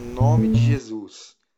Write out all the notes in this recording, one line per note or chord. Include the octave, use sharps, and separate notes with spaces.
A#2
A3
A#2